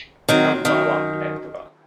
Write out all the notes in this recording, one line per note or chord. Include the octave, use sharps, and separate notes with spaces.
D#3 F#3 C4
F#2 D#3